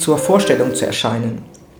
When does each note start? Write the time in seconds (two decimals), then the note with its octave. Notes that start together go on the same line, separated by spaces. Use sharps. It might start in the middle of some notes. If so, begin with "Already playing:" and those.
0.16 C5
0.23 D5
0.31 D#4
0.39 G4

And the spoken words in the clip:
zur Vorstellung zu erscheinen.